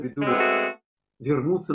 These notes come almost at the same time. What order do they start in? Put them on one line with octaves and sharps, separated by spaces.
G#3 C4 B3 A3 F#4